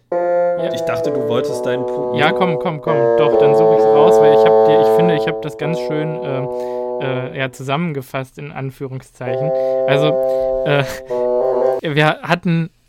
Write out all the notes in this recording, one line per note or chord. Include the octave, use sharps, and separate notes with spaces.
F3
E3
D3
B2
A#2
A2
A2
B2
C3
B2
C3
B2
C3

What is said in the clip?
Ja. Ich dachte, du wolltest deinen Punkt. Ja, komm, komm, komm. Doch, dann suche ich es raus, weil ich habe dir, ich finde, ich habe das ganz schön äh, äh, ja, zusammengefasst, in Anführungszeichen. Also, äh, wir hatten